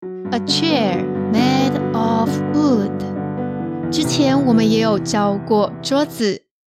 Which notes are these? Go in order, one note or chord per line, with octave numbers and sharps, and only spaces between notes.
F#3
G2
D3
B3
F#3
G2
D3
B3
F#3
G2
D3
B3
F#3
G2
D3
B3
E3
E2
C3
E2
E3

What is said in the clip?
，a chair made of wood。之前我们也有教过桌子